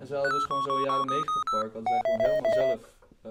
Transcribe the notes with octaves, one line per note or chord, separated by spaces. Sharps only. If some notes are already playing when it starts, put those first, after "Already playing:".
F#6
E6
C#6
C#6
C#6
D#6
D#6
E6
F#5
E5
E5
D#5
E5
D#5
E5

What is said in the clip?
En ze hadden dus gewoon zo'n jaren 90 park. Hadden zij gewoon helemaal zelf